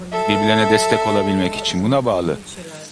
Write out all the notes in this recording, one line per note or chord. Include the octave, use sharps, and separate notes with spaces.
A4 E5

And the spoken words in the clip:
birbirlerine destek olabilmek için buna bağlı.